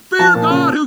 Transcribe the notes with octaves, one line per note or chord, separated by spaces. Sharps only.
F3 A5
A#2
C#3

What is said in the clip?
Fear God who